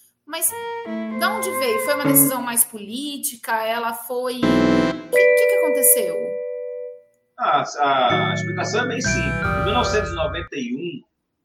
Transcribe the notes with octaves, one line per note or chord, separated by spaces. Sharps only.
A#4
A3 E4
C5
D3 C#4
B1 E3 C4
B4 D5 B6 D7
A2 D#3 F#3 A6 C#7
B1 B2 E3 G3 G6 D7
F#1 B1 E2 A#2 G3 D#6 F6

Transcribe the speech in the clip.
mas de onde veio? Foi uma decisão mais política? Ela foi. O que, que, que, aconteceu? Ah, a explicação é bem simples. Em 1991,